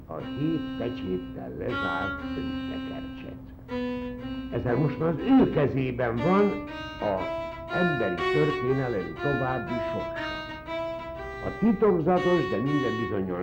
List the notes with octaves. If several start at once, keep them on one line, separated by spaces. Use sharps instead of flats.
C4
C#4
C4
B3
C4
B3
C4
D4
D#4
E4
F4
F#4
G4
F4
E4
D#4
E4
G4
F#4
F#4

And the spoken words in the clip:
a hét pecséttel lezárt könyvtekercset. Ezzel most már az ő kezében van a emberi történelem további sorsa. A titokzatos, de minden bizonyal